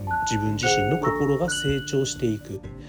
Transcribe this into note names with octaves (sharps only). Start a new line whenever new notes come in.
A5 F#6
G#4 C5 F#5 F#6 C#7 F7
D4 A4 A#5 C#6 E6 A#6
F#6 F#7